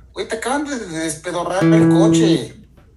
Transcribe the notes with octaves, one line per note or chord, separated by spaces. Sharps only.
E3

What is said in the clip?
Güey, te acaban de despedorrar el coche.